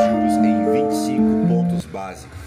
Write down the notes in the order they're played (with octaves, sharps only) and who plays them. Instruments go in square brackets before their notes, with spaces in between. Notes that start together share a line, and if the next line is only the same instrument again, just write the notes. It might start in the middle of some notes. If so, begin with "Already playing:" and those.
Already playing: [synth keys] A3 [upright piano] D5 F5
[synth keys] D#4
A3
A4
D#4
A3
F3